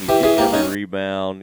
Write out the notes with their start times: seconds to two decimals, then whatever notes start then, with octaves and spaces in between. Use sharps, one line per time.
0.08 E3 G4
0.23 E3 G#4
0.38 A#3 G4
0.53 C#4 D#4